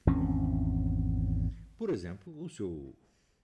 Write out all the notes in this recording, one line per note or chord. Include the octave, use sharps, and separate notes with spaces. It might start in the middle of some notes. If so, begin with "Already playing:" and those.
G#1 E2 C4 C#4